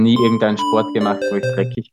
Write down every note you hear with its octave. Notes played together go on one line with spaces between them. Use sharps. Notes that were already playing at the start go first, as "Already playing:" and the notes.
A3 C6
D4 B5
G4 D5
C5
B2 C5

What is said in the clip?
nie irgendeinen Sport gemacht, wo ich dreckig